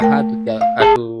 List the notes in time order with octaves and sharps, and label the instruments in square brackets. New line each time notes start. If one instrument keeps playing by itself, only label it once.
[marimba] A3 A#4 G5
F5
[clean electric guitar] G#4 A5